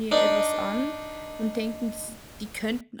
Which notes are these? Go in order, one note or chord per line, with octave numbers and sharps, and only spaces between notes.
D4 D#4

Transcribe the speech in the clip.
ihr etwas an und denken, die, könnten